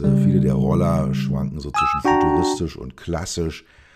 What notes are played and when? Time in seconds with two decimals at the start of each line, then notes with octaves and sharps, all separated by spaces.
0.04 C#3 G3
1.74 G#5 D#6 E6
2.05 D4 F#4 G5 A5 A#5